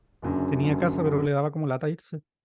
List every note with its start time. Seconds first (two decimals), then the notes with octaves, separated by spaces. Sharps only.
0.22 F#1 F#2 D3
0.63 F#1 F#2 D3
1.06 D3